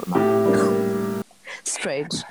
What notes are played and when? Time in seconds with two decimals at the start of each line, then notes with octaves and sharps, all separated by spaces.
0.15 A2 G4
0.45 G3 A#3 D4